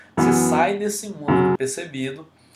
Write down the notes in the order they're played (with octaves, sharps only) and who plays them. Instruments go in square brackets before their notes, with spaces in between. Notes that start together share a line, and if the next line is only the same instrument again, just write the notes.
[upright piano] F#2 E3 B3
F#2 C#3 F#3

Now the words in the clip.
Você sai desse mundo do percebido